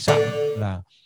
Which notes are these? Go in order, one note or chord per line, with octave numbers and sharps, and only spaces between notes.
D3